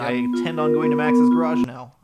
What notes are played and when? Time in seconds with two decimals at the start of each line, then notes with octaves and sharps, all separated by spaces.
0.09 B3
0.33 F4
0.58 A#4
0.83 B3
1.06 B3
1.31 F4